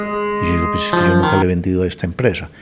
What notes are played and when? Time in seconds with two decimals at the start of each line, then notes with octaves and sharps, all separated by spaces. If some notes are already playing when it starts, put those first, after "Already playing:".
Already playing: G#3
0.93 F3
1.23 D#3